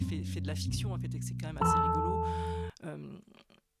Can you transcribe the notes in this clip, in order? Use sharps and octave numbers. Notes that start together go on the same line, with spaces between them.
F#2 C4 C#4
B1 B2
E2 E3 F3 A4